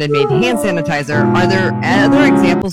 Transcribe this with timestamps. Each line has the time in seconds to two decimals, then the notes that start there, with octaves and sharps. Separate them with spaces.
0.09 A4
0.19 G#4
0.30 A2 F#4
0.41 F4
0.51 D4
1.11 G#2 B2 F4
1.85 B3
1.92 A2 C#3 C#4
2.03 C#3 F3
2.12 D3 F#3
2.23 F3 G#3